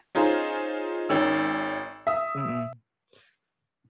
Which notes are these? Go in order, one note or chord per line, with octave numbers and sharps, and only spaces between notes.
C#4 D#4 F4 G#4 C5
G#1 D#3 C#4 E6
E5 D#6